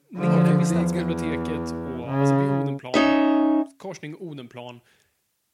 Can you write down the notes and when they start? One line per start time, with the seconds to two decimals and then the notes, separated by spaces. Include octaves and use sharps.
0.18 D3 F3
0.75 E2
2.06 C#3
2.94 C#4 D#4 E5